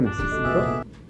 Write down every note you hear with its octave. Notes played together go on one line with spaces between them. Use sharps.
D4
F#4 A4 D#5
F1 A#2 B3 G#4 E5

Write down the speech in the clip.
necesito